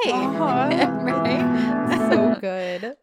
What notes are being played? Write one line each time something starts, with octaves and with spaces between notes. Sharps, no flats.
G#3
E3
E3
C3
C3
E3
G#3
E3
B2
B2
A3
D4
B2
A3
B2